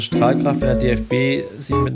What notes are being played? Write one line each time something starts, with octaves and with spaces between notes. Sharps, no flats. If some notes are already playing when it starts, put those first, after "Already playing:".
E3 B3 C4 D4 F4
G#1 A3 C#5
B4
E2 D4 G#4 C#6